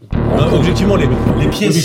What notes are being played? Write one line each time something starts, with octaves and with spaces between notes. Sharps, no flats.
D1 A#2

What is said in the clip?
objectivement, les, les pièces.